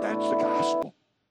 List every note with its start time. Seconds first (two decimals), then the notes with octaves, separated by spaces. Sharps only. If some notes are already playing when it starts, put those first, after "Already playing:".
Already playing: B3 E4 F#4 A4 D5
0.10 A2 E3 A3 D4
0.41 B3 E4